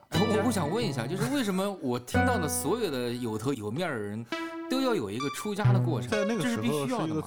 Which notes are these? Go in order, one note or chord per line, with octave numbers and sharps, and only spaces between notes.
G2 C3 E3 A3 A#3 E4 D5 B5
C#3
F#2 B3 F#5 F#6
E4
D6
B2
C#5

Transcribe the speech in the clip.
哎，我我想问一下，就是为什么我听到的所有的有头有面儿的人，都要有一个出家的过程？在那个时这是必候是一个须要的嘛？